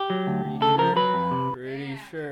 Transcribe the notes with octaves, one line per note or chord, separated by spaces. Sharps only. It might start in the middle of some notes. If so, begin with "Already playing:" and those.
Already playing: G4
F#3
D2
D2
C#3 A4
F3 A#4
F#3 B4
F2
C3